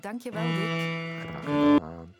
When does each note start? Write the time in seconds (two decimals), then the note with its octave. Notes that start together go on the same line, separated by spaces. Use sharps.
0.35 E3
1.44 D3